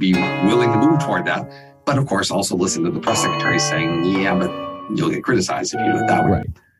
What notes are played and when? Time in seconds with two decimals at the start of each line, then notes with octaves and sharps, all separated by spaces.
0.13 C#3 D#4 G#4
2.55 G3 A#3
3.07 D3 E4 F4 C#6 F#7
3.45 G5 G6 B6
4.15 F#2 B3 D5
5.73 A2 A#3 F#5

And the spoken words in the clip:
be willing to move toward that. But of course, also listen to the press secretary saying, "Yeah, but you'll get criticized if you do it that way." Right.